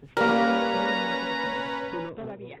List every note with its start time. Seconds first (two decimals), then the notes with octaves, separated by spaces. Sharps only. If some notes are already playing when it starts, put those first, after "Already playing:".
0.17 G3 A#3 C#4 A#4 B4 A#5